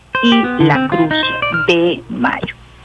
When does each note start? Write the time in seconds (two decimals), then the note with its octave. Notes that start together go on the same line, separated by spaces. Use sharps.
0.15 C5
0.32 G4
0.44 B3
0.60 D3
0.75 C4
0.92 F4
1.11 D#4
1.23 C5
1.42 D5
1.54 F6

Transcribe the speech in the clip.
y la Cruz de Mayo.